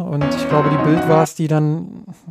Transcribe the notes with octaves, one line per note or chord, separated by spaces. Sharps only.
E2 C#4
C#4
C#3 F#3 C4
C#4
E2 D#4
F#4
C#3 F#3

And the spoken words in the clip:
Und ich glaube, die Bild war es, die dann